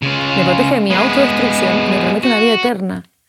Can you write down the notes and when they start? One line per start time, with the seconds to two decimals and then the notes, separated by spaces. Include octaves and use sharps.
0.02 C#3 F4
0.90 G#3 B3
2.23 F#4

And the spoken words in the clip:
me protege de mi autodestrucción y me promete una vida eterna.